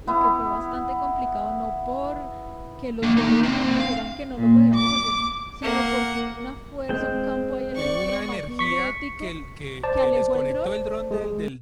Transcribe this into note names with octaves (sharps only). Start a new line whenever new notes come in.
B3 E4
A#3 D4
A#3 D#4
C4 D4
F5
A#2
D6
A#3 F#5
G#3 C4 G5
D5 C#6
C#6 B6 C#7
C5 D5 A5
G#3 G#4